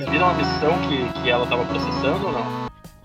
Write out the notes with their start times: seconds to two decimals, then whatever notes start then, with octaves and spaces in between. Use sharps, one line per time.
0.07 E2 C#3 F#3 E4
0.25 E4
0.43 F#4
0.61 E2 C#3 F#3 E4
0.75 C#4
1.02 E4
1.15 E2 C#3 F#3
1.69 E2 C#3 F#3 C#4
1.83 B3
1.96 C#4
2.23 B2 A3